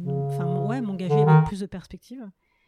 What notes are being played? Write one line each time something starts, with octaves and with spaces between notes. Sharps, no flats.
C#3
D3
D#3